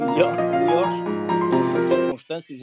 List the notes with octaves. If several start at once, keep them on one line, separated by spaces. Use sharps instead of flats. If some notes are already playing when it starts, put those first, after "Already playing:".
Already playing: D#3 A#3 F4 F5
A#5
A#2
F5
F3 D#5
F5
F4
G#5
F3 A#5
G#2
F3 A#5
C6
C3 A#5
F3 A#4
C5